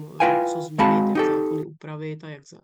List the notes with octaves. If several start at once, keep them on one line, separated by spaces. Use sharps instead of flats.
E4 F4 B4 F5 G5 G#5
G#3 C4 F#4 F5 A5 B5
D#4 G4 A4